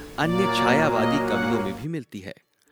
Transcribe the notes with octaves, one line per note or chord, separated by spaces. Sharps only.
A#2 F#3 A#3 D5
D#5
F#5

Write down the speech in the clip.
अन्य छायावादी कवियों में भी मिलती है।